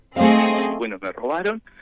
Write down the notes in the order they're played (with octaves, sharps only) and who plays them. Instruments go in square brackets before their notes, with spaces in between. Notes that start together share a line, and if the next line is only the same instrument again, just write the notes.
[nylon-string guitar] A3 F5 [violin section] C4 G#4 D#5